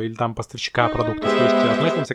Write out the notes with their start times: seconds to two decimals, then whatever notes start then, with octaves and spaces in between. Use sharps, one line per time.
0.76 D#4
1.22 G#3 B3 G4 C5 E5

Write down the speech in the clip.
или там поставщика продуктов. То есть относимся